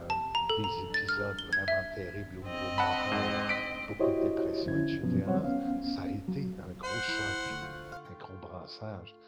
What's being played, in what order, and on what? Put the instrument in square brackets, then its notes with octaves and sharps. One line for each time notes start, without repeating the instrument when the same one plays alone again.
[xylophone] A5
A#5
A4
A#5
A6
F6
G7
G#6
E5
[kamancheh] C4 D#5
[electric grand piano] F#5 A5 B5
G#2
B6 D7
[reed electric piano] E4 F#4 G4 C5 C#5 D#5
F2 D3 C#4 E4 G#6
G2 B2 F3 F#3 B3 C#4
F#3 G3 C4 C5 C#5 F#5
B3 C#4 F5
F#3
[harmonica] C5 F#5